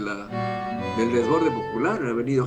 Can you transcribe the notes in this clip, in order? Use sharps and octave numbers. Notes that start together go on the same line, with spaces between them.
A#2 G3 F#4
F#2 B4
A4
C#3